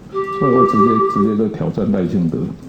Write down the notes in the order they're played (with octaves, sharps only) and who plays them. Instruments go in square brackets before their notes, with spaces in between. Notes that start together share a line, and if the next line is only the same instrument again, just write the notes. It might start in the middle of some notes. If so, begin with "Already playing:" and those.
[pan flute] G4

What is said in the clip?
所以我直接直接就挑战赖清德。